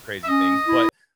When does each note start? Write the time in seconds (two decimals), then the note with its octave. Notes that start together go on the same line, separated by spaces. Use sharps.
0.24 E5
0.28 C#4 D#5
0.68 E4